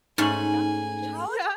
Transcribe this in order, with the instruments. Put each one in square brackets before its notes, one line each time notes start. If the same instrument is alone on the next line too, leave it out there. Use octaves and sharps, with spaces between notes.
[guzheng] G#2 A3 C#4 [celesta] D#4 F#7 [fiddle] G#5